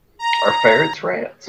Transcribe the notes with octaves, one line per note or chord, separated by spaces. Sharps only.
A#5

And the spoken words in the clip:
Are ferrets rats?